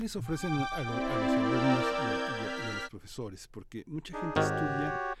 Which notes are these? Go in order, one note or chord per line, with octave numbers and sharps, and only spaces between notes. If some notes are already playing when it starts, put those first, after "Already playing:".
G5 D6
C4 E4 D5
A#4 D5 G5 D6 E6
G6 G#6
F6 B6
D4 D#4 G#4
G#1 D#3 F#4 G4 C#5